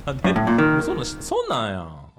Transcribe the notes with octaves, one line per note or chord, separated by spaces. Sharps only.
F#2
A2
A#2
D#3